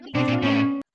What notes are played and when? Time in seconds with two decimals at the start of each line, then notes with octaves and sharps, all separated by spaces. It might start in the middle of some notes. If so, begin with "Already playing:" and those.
0.14 B2 C4 D4
0.28 A#2
0.43 A2 B3 C#4